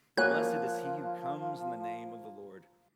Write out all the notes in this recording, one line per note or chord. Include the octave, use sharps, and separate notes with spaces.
F3 A#3 F#4 C#5 G#5 F#6